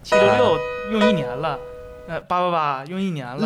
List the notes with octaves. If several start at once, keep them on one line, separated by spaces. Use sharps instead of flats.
B4 D#5
B4 D#5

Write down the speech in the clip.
七六六用一年了，呃，八八八用一年了。